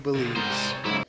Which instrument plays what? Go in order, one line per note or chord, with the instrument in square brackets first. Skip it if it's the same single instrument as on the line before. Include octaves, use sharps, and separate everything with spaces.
[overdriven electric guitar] B2 D3
[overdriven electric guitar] G#2 [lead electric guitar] G3 C5 [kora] A#4
[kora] C3
C#5
[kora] G#2 G#4 [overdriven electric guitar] C#3 F#3 [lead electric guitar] E4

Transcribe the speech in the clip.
believes,